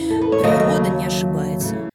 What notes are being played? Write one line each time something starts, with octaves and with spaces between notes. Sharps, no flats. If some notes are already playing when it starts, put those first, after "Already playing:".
Already playing: E2 C#3 E3
A4
B4
C#5
D#2 C#3 F#3 A3 D#5
C#3 E3 A3